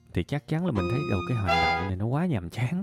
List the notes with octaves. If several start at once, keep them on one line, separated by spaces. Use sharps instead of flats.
F2 F3 D#6
B3 G#4 F5 G5